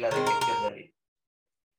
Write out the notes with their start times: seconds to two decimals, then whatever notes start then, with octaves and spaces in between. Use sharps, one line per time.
0.11 D#3 G#3 C4
0.27 A#4
0.41 A#4